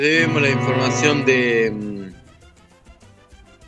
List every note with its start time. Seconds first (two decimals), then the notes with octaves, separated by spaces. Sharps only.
0.14 A#2 C#3 B3 F#4